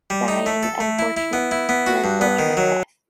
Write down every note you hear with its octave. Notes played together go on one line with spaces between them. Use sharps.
G3
D#4
A3
A4
A3
E4
E4
B3
E4
B3
F#4
G2
B3
D#3
F#3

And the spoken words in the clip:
dying unfortunate an unfortunate death.